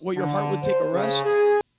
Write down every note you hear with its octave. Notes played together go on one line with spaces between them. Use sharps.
D3
C5
C#3
G#4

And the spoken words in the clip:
Well, your heart would take a rest.